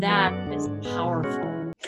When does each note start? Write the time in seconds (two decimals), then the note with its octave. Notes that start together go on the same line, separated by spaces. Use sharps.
0.09 B3 F#4 A4 D5
0.27 F#2
0.47 D3 G#3
0.66 G#2
0.85 G#3 B3
1.04 B2
1.24 G#3 C#4 F#4
1.43 E3